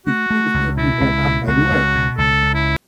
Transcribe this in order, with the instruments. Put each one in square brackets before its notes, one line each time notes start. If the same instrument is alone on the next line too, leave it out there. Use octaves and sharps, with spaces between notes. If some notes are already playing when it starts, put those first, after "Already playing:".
[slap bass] A3 [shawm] F#4
[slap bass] A3
C#2
[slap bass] B2 [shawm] E4
[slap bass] C#2
B2
[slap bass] C#2 [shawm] F#4
[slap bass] C#2
B2
[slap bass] C#2 [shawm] A4
[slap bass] C#2
[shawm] E4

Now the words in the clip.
que filhos têm que honrar pai e mãe?